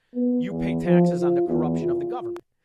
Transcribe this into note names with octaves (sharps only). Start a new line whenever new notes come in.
B3
E2
F3
F4
E2
F4